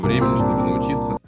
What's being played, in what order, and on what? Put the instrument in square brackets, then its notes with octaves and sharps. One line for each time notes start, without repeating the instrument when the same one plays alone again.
[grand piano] C2 [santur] A#3
[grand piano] A#2 [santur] C4
[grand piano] C2 [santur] D4
[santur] C4